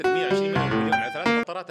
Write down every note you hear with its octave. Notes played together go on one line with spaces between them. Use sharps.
F#4
G3
C2
A2
G5
A#3